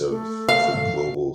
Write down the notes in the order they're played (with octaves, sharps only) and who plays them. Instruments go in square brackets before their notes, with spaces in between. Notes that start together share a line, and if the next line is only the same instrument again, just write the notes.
[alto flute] A3
[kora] F5